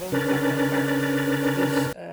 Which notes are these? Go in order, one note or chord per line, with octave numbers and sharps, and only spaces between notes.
C#3 C#4 D4 A#4 B4 A6